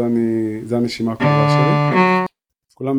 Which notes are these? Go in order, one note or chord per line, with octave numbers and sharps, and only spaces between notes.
D3
F#3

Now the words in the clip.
אני, זה הנשימה הקרובה שלי. כולם